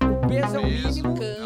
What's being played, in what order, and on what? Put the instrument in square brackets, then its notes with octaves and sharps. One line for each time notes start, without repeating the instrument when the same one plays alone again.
[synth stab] C2 C4
B2
G#3
C2
C2
B2